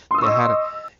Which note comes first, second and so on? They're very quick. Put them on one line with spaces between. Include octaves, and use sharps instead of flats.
C6 D#6 E6 C#6 D#5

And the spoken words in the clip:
dejar